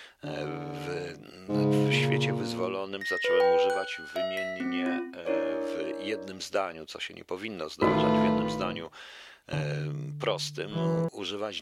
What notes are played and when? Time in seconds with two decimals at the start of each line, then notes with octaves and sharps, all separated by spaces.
0.24 D3
1.49 G#2 C#3
1.92 A#2
3.01 A#6
3.24 B4
3.40 G5
3.70 F#6
4.16 E5
4.37 B6
4.60 C4
4.86 F4
5.25 D4 E4 A#4 C#5 D5
7.82 A1 D#3 A3 F4 F#4 B4
9.53 D3
10.72 E3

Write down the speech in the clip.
W, w świecie wyzwolonym zacząłem używać wymiennie e, w jednym zdaniu, co się nie powinno zdarzać, w jednym zdaniu prostym używać